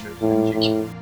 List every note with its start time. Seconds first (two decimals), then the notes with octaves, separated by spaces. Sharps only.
0.21 A2
0.53 A2